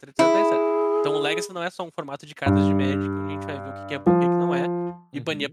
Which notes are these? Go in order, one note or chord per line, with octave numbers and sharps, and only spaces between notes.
E4 G#4
G2
F3